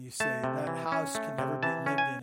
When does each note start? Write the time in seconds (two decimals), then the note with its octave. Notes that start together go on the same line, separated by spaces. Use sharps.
0.20 A3 A5
0.44 C3
0.67 E3
0.92 C#4
1.15 A3
1.38 C3
1.63 E3 A5
1.86 C#4
1.98 G#5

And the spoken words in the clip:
you say that house can never be lived in